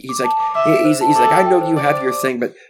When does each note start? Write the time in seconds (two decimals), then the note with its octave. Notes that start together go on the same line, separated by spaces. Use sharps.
0.09 D6
0.24 A5
0.40 D6
0.55 E5 D6
0.70 D6
0.85 C5
1.01 A5
1.15 A4 D6
1.32 G5
1.46 G5
1.61 C5
1.77 D5 D6
1.92 C5
2.07 D6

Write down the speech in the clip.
He's like, he's he's like, I know you have your thing, but